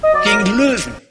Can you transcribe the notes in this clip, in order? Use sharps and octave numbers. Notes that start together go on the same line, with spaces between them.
D#5
F#3 D5
A#4